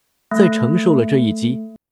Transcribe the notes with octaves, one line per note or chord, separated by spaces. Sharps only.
A3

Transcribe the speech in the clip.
在承受了这一击，